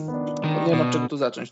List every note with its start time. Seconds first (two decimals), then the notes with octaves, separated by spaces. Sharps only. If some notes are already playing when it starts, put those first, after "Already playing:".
Already playing: D#3
0.08 B3
0.14 D4
0.43 D#3 D4
0.73 B2 B3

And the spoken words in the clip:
no, nie wiem od czego tu zacząć.